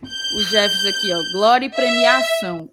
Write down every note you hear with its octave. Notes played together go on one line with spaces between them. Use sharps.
G6
E5